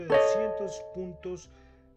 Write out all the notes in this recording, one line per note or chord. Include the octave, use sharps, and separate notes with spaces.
A4 C#5 D#5